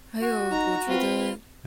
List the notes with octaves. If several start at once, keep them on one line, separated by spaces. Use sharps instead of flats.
F#4
D#4 A#5
C4 F4 B4